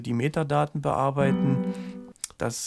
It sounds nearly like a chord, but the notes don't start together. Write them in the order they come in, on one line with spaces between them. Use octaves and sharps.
F#3 B3 G3